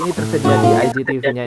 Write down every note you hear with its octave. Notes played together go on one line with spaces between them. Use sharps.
A2
A2 F#4
F4
A#3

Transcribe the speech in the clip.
ini tersedia di IGTV-nya